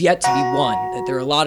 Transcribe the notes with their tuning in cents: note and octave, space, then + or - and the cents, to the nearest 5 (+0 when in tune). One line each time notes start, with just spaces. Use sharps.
F#4 -5 A#5 +25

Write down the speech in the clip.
yet to be won, that there are a lot